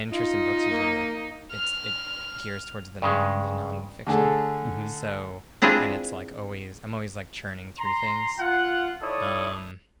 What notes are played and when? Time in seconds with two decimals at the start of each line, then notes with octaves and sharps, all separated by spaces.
0.12 D#4 F4
0.71 A#3
1.53 F6
3.02 G2 C#3 G#3
4.07 D3 A3 G#4 A4
5.62 C4 D4 E4 F4 G#4
7.79 A#5 C6
8.39 F4 F#5
9.02 D#4 E4 A4 C#5 D5 D#6